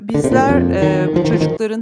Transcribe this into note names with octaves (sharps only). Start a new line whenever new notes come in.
D3
C3
A#2
G#2
F2
D#3
F3
D#3
F3
D#3